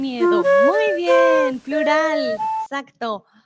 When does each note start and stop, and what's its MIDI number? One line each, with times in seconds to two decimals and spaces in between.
0.20 0.41 65
0.44 0.71 73
0.73 0.95 74
1.07 1.48 72
1.72 2.37 75
2.38 2.61 81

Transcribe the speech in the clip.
miedo. Muy bien, plural, exacto.